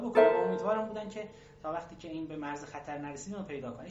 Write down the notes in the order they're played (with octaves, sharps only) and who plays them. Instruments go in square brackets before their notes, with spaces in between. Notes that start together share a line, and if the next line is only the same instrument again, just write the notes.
[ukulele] A4 A#4 C5 E5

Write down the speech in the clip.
بکنه و امیدوارم بودن که تا وقتی که این به مرز خطر نرسید رو پیدا کنه.